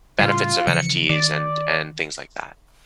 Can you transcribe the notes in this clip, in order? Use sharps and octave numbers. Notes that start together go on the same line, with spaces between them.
A2 C#3 G3 F4
C#3 E3 F3 C#7
D#3 D5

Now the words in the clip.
benefits of nfts and and things like that